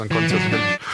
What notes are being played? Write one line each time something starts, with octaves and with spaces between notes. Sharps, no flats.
E3
F#3
D4